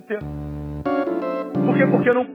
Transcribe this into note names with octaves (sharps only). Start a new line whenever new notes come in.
D2
C#4 D4 F#4 C#5 F5
E4 F4
C5 E5
C#3 F3 G3 D4